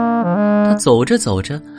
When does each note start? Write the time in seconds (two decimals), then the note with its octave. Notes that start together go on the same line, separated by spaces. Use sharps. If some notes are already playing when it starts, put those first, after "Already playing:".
Already playing: A#3
0.24 F3
0.36 G#3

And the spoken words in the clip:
他走着走着，